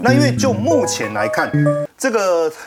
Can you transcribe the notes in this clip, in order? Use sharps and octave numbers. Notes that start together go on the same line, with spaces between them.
B2
G#2
B4
G#5
C#6
D#5
G#6
D3
D5